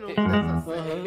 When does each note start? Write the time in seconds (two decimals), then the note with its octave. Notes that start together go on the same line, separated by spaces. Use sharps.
0.18 G#3
0.25 F#2
0.33 G#3
0.41 E2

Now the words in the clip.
minutos dessa série. Aham.